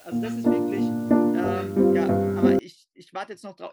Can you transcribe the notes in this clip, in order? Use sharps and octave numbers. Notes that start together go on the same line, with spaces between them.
A#2
A#3 D4 F4
A#2
A#3 D4 F4
G2
G3 C4 F4
G2
G3 C4 F4